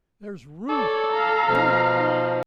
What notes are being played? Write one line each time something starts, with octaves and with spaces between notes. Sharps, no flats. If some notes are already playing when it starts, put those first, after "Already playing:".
A4 C#5 D5
F5 A#5
B2 F3
D#4